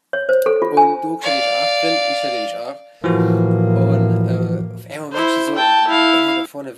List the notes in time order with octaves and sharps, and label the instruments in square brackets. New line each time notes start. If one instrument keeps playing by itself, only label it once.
[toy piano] C#5
C5
A4
F4
G#5
[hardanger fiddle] D5 F5
[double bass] A2 A#3 [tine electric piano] E3 F3 F#4
[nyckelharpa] E4 C5
G5 A5
E4 F5